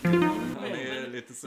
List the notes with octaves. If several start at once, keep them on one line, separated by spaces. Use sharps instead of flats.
F3
F4
D#4